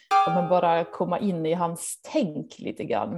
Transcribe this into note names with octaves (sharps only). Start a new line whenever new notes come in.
G#4 G5 D6 F6